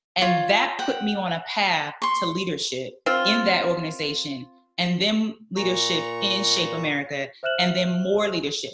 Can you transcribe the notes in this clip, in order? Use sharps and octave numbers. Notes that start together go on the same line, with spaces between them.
F4 C#5
F#5 G5
C6 C#6
C4 F4
A#2 A#5 C#6
C5 E5 F6 F#6 E7 F#7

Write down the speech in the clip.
And that put me on a path to leadership in that organization and then leadership in Shape America and then more leadership.